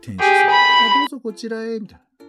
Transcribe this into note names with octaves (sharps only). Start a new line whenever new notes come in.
G4 G#4
B5